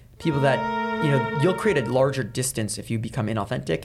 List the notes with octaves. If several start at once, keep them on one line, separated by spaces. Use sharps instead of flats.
A3 A#4